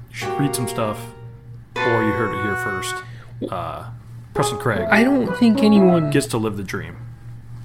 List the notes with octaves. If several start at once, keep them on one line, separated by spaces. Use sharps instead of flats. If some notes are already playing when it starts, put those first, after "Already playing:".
A#3 F#4 G4 A#4
F#4 B4 F#5 A5 C6
G#4
A3
G4
B4
C#4
E4
E5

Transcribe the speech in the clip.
Should read some stuff, or you heard it here first. Uh, Preston Craig I don't think anyone. gets to live the dream.